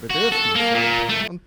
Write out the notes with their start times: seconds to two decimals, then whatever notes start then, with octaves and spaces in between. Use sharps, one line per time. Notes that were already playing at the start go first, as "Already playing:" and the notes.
0.11 F#4
0.32 A4
0.55 A#3
0.75 A#2
1.09 A3